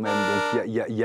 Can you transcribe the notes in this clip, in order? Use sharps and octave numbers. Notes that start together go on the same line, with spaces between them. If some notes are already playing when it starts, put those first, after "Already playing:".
D4 A#4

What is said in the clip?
même. Donc il y, y,